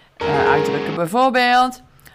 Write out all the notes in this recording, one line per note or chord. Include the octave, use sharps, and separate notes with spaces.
G#2 F#3 C#4 A#4
G#4
A#4